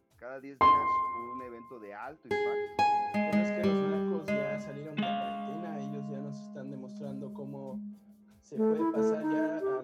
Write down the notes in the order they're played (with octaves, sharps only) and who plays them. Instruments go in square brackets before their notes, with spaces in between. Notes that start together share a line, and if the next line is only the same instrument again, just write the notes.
[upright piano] C6
[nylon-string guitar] G#4
G#5
G#3
G#3
G3
G#3
[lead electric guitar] G#3 F5
[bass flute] A3
E4
A3
D#4
G4